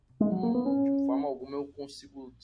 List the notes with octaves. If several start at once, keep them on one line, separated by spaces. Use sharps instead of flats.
G#3
F#3
A#3
B3
C#4